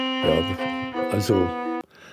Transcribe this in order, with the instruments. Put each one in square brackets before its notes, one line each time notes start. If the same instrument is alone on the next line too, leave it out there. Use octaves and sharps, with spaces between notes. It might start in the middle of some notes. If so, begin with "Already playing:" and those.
Already playing: [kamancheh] C4
[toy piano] G#4 C5 F5 A#5
[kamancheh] C4 [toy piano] G#4 C5 F5 A#5
[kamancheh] B3 [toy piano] E4 G#4 C5
[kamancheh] B3 [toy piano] E4 G#4 C5
[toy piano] E4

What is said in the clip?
ja, also